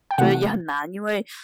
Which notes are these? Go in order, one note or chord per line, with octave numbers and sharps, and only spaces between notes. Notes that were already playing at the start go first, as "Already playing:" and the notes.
G5
C3 E3 A3 F#5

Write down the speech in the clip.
觉得也很难，因为